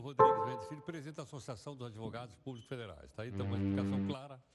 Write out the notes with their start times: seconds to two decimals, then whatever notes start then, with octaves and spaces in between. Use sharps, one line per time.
0.19 A4 C5
3.29 G2